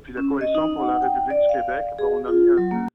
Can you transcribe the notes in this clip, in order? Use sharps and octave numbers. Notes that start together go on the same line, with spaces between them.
C#4
D#5
D#4
F#5
G5
D5
F5
G#4
F4
F#3
A#3